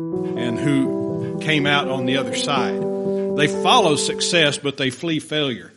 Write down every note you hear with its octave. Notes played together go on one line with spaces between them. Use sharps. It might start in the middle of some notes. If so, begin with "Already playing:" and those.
Already playing: E3
F#3
E4
E4
G3
E3
G3
F#3
C4
B3
B3
G3
G3
G3
G3
A4
A4